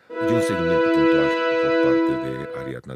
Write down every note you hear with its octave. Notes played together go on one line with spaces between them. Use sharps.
E4 B4